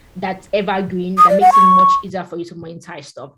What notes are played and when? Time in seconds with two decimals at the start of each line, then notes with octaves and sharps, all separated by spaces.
1.18 D#6
1.30 D5
1.41 F#5
1.53 C#6